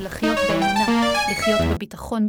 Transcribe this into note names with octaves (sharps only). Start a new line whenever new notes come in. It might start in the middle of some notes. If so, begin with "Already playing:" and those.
D#4
C#5
E3
G5
A5
A#3
D5
G#5
C#7
E5
E2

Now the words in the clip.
לחיות באמונה, לחיות בביטחון